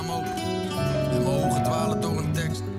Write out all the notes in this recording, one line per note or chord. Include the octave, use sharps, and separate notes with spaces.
G#2 F#5
F#3
C#2 E5
D#5
B2 F#3 D#5
C#5
A#2 F#5
E5
D#5
G#3 E5
D#2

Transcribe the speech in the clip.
hem open. En mijn ogen dwalen door een tekst.